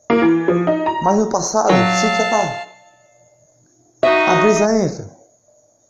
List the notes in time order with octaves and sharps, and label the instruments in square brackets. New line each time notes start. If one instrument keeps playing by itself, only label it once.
[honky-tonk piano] A#3
E3
F3
D#4
A#5
[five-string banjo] F#3 [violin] F5 A5
[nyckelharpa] D#4 D#5 [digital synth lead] F#4 [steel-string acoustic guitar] E5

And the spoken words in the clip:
Mas no passado, fica lá. A brisa entra.